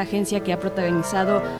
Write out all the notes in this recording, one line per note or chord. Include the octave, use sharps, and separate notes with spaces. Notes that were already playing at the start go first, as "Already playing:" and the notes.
Already playing: A2
G3
C3 C5
A#4
F5
E2 E5
A#4